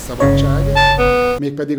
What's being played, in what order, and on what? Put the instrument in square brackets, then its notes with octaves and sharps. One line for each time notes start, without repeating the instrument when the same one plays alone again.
[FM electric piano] G1 C#3 C#5
[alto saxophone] A5
B3